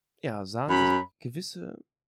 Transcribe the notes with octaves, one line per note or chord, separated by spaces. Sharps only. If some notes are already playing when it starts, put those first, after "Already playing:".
F#2 B5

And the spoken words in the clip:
Ja, sahen es gewisse